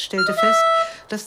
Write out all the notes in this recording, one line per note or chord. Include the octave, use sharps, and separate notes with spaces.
F6
D#5
E5